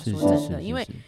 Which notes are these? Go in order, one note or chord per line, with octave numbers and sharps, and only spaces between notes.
A2 E3 B3 D4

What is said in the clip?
说真的，因为